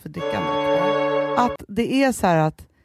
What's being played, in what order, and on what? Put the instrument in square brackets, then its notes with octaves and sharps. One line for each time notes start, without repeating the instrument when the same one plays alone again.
[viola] D3 C#5